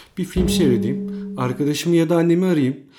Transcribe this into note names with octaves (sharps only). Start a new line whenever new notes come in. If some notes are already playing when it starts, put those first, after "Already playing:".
G3 G#3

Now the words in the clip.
bir film seyredeyim. Arkadaşımı ya da annemi arayayım.